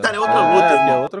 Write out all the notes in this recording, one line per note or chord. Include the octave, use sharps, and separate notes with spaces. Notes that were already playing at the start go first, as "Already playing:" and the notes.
A3 E4 E5 G#5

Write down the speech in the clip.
Cara, é outra luta, é, é outra